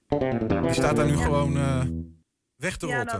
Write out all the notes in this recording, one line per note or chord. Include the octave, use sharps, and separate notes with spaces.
D3
C3
A#2
A2
E2 G2
C3 E3
C3 E3
A#2 D3
E2